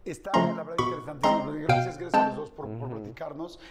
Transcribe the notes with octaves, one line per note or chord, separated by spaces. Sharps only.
C#3 F3 A3 C#4 A#5 C6
B2 B5 C#6
G#3 C4 A#5 C6
B2 F5 G5
G#3 C4 G5 A5